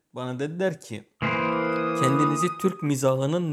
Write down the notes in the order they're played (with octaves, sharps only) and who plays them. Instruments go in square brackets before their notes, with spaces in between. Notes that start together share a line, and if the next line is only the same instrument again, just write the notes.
[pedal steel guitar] E3 A#3 C5 [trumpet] D#6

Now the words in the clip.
Bana dediler ki kendinizi Türk mizahının